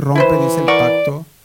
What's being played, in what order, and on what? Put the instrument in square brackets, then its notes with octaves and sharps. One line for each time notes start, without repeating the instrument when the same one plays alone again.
[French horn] E3 [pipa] E4 B4 C5
[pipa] A#4 F#5 C#6 [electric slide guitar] D5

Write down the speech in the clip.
rompe, dice el pacto